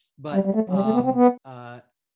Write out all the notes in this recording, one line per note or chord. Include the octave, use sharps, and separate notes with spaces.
G3
G3
A3
F#3
G3
A3
B3
C4
B3